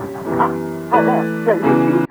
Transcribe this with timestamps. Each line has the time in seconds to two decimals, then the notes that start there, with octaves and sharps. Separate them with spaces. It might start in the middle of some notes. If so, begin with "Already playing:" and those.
Already playing: G3 C#4
0.25 F#2 E3 G3 B3
0.93 E3 A3 E4 B4 D5
1.62 E2 C#3 E3 B3 F#4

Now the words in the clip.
Ah, ah there. There, you see?